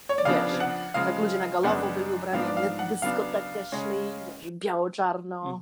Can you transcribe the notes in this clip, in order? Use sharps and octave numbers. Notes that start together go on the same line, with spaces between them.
C#5
D5
C#3 F3 B3 D4 F5
F#5
C#3 F3 G#3 F5
F#2 C#3 G#3 B3 D4 F#5
G#2 F3 B3 D4 F5
D5
F5
F#5
C#3 F#3 B3 D4 F5
C#3 G#3 C#4